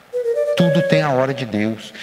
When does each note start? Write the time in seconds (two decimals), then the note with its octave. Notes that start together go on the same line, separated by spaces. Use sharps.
0.13 B4
0.24 A#4
0.35 D5
0.46 D5
0.57 C#5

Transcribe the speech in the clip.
tudo tem a hora de Deus.